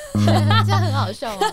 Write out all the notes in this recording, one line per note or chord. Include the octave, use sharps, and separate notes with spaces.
G#2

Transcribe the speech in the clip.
这样很好笑吗？